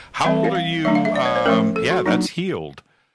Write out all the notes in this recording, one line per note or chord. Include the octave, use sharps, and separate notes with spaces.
E3 G3 C4 E5
F5
F5
F#3 A3 D4 E5
F5
E5
D5
C#5
C5
F3 A3 C#4 A#4
A4
F#4
F#3 A#3 D4 D#4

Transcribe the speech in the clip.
How old are you? Um, yeah, that's healed.